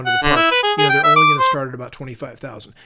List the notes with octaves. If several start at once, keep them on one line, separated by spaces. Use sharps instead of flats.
F#5
D3
E4
B4
G#4
G#4
G5
E5
D6
C5